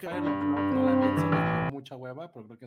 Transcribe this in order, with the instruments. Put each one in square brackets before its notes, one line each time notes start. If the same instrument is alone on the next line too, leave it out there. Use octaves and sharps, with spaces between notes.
[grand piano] G2 [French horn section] D4
[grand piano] G2
G2
G2
[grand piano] G2 [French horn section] C4
[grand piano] G2
G2
E3
A1